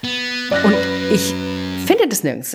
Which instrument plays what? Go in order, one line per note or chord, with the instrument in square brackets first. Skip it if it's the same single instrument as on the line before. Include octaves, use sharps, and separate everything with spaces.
[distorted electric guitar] B3
[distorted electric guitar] F#3 C#4 [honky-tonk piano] D5 F#6 A#6
[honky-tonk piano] B4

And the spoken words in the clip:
Und ich finde das nirgends.